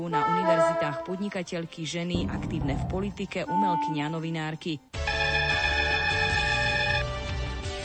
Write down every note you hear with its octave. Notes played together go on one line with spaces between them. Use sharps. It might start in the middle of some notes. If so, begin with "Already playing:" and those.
A4
E4
F#2 G3
G1 C2 G#2 D4
A#2 D#3
F1 C2 B2 D3
B1 E2 D3
D4
G#5 A6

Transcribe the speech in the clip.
na univerzitách podnikateľky, ženy, aktívne v politike, umelkyňa, novinárky.